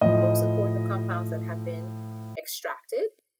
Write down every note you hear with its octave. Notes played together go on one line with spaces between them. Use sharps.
A2 F3 D#5